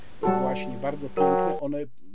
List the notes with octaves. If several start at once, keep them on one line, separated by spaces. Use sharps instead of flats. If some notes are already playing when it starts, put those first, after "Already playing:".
G3 F#4 A4
F#3 A#4 G5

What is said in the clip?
właśnie bardzo piękne, one